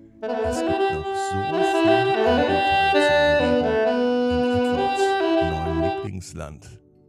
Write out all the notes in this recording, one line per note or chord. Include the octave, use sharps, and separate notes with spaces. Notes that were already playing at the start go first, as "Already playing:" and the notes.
A3
B3
A3
B3
E4
G4
G4
G4
E4
G4
E4
G4
G4
A3
B3
D4
G4
D4
B3
A3
B3
G4
G4
E4
G4
G4
E4
G4